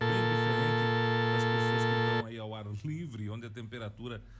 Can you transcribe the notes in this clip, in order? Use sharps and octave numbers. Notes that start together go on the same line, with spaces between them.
A#2 A4